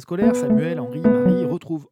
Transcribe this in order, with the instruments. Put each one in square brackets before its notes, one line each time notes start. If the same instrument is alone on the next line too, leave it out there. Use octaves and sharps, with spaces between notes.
[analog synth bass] A#3 [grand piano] B3
[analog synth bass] A3
[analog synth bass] A3 [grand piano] B3
[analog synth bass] F#3